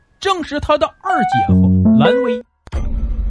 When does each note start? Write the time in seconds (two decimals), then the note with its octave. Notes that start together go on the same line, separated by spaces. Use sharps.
1.10 F#5
1.32 G5
1.49 F#2
1.85 A3
2.05 B4